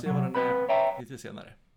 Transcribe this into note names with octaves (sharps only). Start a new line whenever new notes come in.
C3 F#3
C4 B4 B5
C#5 E5 G5 A#5